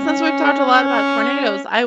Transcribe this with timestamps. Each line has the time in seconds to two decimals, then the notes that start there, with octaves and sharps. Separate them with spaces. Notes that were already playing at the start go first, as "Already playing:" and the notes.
Already playing: C#4
0.70 C#4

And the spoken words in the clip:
since we've talked a lot about tornadoes, I